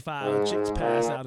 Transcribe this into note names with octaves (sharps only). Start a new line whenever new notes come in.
G#2
G#2
A#2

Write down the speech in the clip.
five chicks pass out